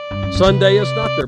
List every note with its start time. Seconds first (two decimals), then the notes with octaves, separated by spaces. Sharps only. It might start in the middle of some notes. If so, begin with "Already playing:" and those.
Already playing: D5
0.11 G2
0.23 F#2
0.35 G2
0.46 C3 B4
0.82 D5